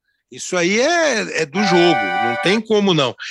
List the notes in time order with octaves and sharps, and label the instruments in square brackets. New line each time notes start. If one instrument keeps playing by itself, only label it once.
[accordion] D5 F#5 G5 B5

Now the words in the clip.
Isso aí é, é do jogo, não tem como não.